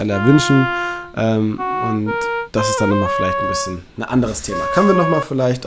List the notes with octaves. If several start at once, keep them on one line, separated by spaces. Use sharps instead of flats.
F4
F#4
A#4
C5
A#4
C5
C#5
C#5